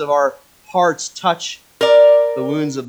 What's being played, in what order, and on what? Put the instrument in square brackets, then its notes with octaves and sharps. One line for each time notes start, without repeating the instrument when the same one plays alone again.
[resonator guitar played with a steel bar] A#4 D5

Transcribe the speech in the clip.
of our hearts touch the wounds of